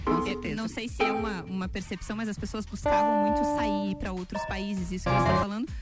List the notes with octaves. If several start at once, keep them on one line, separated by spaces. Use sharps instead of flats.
B3 D#4 G#4 A4 C6
C4 G#4 A4 G5 D7
D4
D#5 A#5
C3 F3 D5 G#5 D6
F#2 D3 C#5 E5 C6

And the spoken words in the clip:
Com Eu certeza. não sei se é uma, uma percepção, mas as pessoas buscavam muito sair para outros países. Isso que você está falando